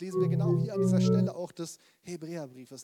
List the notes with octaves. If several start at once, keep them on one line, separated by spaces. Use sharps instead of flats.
C3 E3 F#4
F4
B2 F#3 G4
A4